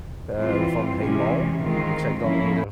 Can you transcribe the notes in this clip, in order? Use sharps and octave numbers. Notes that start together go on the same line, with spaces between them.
E3 G3 C4 F4
C3 E3 G#3 C#4
D#3 G#3 C4 F4
F3 A#3 C#4 E4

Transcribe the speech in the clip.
uh, van heelal. Ik zeg dan eerder